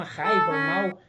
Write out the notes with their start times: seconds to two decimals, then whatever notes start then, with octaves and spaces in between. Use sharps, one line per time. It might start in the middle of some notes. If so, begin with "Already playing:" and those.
0.24 A4
0.50 C#4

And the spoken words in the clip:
a raiva, o mal.